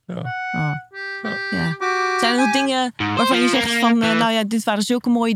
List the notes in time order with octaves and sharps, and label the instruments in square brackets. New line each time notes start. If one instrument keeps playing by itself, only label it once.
[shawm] F#5
G4
G4
[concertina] F#4 D6 [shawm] G4
[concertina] G#5
[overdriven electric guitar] G#2
C5
F3
A#3
A#3
E3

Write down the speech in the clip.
Ja. Oh. Ja. ja. Zijn er nog dingen waarvan je zegt van, eh, nou ja, dit waren zulke mooie